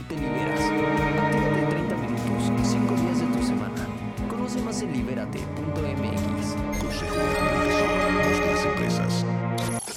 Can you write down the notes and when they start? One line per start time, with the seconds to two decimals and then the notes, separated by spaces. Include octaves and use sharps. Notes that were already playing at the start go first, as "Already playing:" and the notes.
0.10 D3 G#3 D#4 A#4
1.85 A#2 G#3 B3
3.59 A#2 G#3 B3
5.33 F#2 D3 G#3 D4
7.07 F#3 D4 G#4 D#5
8.81 A#2 F3 A#3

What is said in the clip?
te liberas. Actívate 30 minutos, 5 días de tu semana. Conoce más en libérate.mx. Consejo de la Comunicación, voz de las empresas.